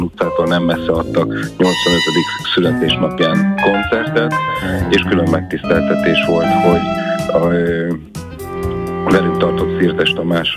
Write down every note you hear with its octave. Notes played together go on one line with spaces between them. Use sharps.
C5
E2
A1
A#5 B5
B2
F#3
D5
G3
G#5
F5
D#4
D#3
C5
F#2
F2
F#2
G#3 C#4 D#5 E5
F3 G3 E4 G5
F2 G4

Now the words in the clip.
utcától nem messze adtak 85. születésnapján koncertet, és külön megtiszteltetés volt, hogy a, Velünk tartott Szirtes Tamás